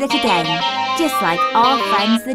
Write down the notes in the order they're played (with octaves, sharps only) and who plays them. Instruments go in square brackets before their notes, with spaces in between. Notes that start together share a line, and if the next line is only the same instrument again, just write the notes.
[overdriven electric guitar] A#3 [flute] A#5
[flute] A5
[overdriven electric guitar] A#3
[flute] F5
[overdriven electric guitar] A#3 [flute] A5
[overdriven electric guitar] C4 [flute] A#5
[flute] A#5
C6
D6
D#6
[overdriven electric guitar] A#3 [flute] C6
[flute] D6
[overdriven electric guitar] G3 [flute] C6
[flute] D6
[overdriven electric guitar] A3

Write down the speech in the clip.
it again, just like our friends the